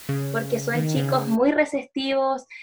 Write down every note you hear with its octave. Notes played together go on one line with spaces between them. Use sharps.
C#3
D#3
C#3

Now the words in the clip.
porque son chicos muy receptivos